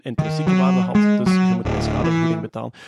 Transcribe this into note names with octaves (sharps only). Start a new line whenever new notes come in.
D#3
F#3
G#3
F#3
D1
E3